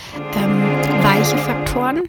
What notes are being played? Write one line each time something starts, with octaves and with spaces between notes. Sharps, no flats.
D3 G#3 C4 D4 F4 G#4